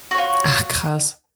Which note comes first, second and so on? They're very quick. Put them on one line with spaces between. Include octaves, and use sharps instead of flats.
F#4 C#5 F4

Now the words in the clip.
Ach, krass.